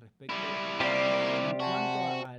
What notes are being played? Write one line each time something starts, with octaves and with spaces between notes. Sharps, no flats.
G3 E4
C3 A#3 F4 G4 D5 D#5
F#4 C5 G#5 A5